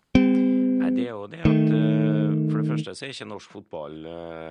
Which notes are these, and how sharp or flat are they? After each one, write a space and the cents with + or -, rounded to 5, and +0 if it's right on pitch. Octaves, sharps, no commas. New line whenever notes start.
G3 +35 C4 -40
D#3 +0 A3 +0